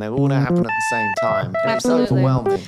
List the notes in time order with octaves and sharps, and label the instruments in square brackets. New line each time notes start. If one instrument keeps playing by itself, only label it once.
[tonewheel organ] C#3
F3
A5
E5
E5
B3
C3
G4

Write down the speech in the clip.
they're all going to happen at the same time, and it's overwhelming.